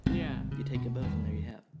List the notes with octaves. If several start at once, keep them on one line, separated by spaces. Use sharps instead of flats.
G#1 C3 G3 C4
C#3
B2
E2 G2 D#3 E3